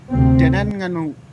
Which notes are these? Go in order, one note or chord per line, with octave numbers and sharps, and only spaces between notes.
D2 C3 C4